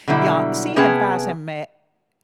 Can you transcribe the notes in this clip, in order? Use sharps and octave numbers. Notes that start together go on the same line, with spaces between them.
B2 D3 F#3 G3 E4
C3 B3 C#4 G#4 G5 A5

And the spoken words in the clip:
Ja siihen pääsemme